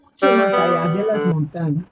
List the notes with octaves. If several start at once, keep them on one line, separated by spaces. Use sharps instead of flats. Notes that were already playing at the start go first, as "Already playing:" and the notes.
G3
B3
D3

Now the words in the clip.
más allá de las montañas.